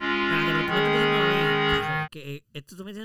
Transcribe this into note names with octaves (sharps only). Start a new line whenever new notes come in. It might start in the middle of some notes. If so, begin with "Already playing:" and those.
Already playing: G#3 C#4 F4
D#3 G#3 C#4 G#4
D#3